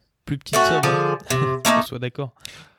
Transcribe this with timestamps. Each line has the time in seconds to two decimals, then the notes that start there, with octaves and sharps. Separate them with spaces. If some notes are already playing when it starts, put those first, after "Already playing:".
0.53 A3 C#4 F#4
0.83 D3 F3 G#4
1.30 C3
1.65 A3 A#3 C#4 D#4